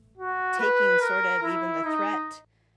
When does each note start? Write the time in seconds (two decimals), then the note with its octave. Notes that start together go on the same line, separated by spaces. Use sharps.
0.17 F#4
0.60 B4
1.01 A#4
1.42 E4
1.84 D#4